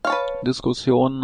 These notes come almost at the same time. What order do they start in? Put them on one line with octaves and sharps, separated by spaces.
F5 C#5 A5 B4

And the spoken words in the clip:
Diskussionen.